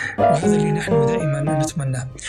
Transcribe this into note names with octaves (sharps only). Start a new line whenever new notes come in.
A#3 B3 D5 E5 F5
G#3 F#4
G3 A#3
D#4
D#3 D#4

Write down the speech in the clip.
وهذا اللي نحن دائما نتمناه.